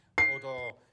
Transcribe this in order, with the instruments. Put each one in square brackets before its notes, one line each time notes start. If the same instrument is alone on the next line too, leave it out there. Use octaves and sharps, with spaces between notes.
[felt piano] C7